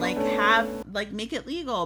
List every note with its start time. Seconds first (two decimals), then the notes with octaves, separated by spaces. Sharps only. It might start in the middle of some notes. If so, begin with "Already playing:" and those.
Already playing: B3 D4
0.16 A3 C#4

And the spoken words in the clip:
like have like make it legal.